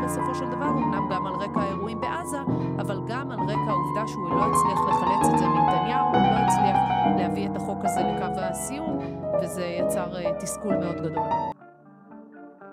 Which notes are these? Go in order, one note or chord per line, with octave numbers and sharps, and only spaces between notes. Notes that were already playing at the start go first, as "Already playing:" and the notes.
Already playing: F2 D3 C6
B5
D#2 D3 C6
A#5
B5
C6
F2 C#3 E3 C#6
B5
F2 C3 D#3
D2 D3 A#5
B5
C6
E2 C#3 E3 C6
C#6
C6
A#5
A5
A5
A#5
D#2 D#3 G#5
A5
C6
G#5
F#5
C2 C3 E3 F#5
G5
G#5
A#5
G#5
G5
F#5
G2 D#3 F5
F5
C#2 C#3 E3 F#5
E5
F#2 C#3 E3 E5
D#5
D5
C#2 C#3 E3 D#5
D5
F#2 D#3 E5
A5
A#5